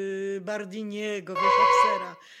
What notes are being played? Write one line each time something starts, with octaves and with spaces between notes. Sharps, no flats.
B4 C#5 C6